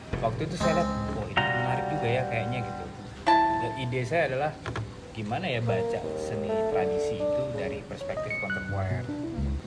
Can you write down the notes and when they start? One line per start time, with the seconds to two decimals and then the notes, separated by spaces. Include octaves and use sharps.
0.13 F1 A2
0.60 C#2 G#3 C4
1.37 G3 F4 F#4 A#5
3.27 E4 A5
5.67 A#3
6.03 D#2
6.49 A3
6.72 D3
7.19 D4
7.54 C#3
8.01 C#5
8.17 D#5
8.30 C#7
8.50 F#6
8.69 G2
8.91 B2
9.09 D4
9.24 E4
9.38 C#2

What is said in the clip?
waktu itu saya lihat wah ini menarik juga ya kayaknya gitu dan ide saya adalah gimana ya baca seni tradisi itu dari perspektif kontemporer?